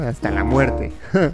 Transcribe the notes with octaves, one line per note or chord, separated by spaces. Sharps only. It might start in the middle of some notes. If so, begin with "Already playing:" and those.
C#2 A#2 D3 D#4